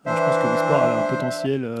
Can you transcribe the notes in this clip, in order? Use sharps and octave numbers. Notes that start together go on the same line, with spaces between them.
E3 D4 C5 E5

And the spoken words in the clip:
Je pense que Wii Sport avait un potentiel